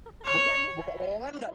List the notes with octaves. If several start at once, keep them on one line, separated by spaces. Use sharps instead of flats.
C#5